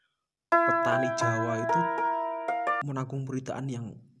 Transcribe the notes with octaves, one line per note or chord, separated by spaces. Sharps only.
E4
G5
E4
A#4
A#4
F5
D5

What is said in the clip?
petani Jawa itu menanggung beritaan yang